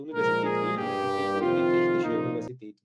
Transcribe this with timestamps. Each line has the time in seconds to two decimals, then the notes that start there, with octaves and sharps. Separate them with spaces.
0.14 A#2 F3 G#3 A#4
0.45 G#4
0.77 G2 G3 A#3 G4
1.40 F2 C3 D#3 F4
2.04 A#2 F3 A#3 D#4